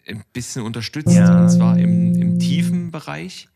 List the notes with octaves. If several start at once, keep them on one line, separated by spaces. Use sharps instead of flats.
A#2 F3